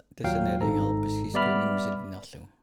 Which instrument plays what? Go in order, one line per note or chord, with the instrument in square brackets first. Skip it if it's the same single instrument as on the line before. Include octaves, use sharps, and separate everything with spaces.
[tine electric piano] D#2 A#2 F#3 F5 G5
G#1 G#2 A4 A#5
G3 B3 D5 E5 B5 F6